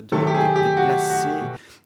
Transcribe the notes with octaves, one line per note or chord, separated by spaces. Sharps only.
C3 D#3 F#3 A3 A4
G4
G#4
G4
F#4
F#4
B2